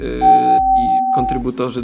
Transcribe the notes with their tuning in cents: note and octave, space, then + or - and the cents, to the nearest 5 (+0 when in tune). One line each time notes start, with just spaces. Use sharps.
G5 -35